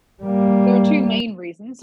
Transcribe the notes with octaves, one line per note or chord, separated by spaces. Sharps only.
G3 A#3